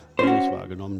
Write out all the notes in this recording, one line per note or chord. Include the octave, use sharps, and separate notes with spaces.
C#4 F#4 C5